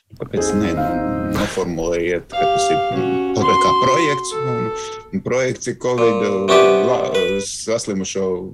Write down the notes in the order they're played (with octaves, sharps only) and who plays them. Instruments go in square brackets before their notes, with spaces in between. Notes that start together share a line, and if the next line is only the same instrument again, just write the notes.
[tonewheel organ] E2 C4 D#4 [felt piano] G#4
[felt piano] F5
[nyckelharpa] G4 F5
C#4 F#4
F#4 C6
A4
[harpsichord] A#2
C3 B3 C#4 D4 G4 B4
B4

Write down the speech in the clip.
Kāpēc ne? Nu, noformulējiet, ka tas ir kaut vai kā projekts, un, un projekts ir Covid saslimušo